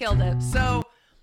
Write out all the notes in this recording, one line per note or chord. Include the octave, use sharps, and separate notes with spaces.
B2
G#2 D#3